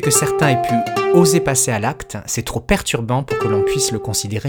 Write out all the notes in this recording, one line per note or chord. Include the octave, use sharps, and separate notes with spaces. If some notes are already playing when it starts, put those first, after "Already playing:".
A4
G4
F4
F4
F4
G4
A4
G4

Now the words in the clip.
que certains aient pu oser passer à l'acte, c'est trop perturbant pour que l'on puisse le considérer